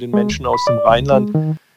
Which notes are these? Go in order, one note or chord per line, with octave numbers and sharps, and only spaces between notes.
G#3
D#2
B5
D5
C#2
G#3
D#3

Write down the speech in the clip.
den Menschen aus dem Rheinland